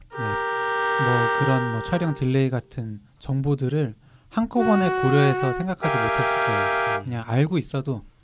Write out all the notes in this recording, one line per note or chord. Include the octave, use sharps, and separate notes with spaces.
G4 A#4
F#4
G4 A#4 E5 F5 G5 G#5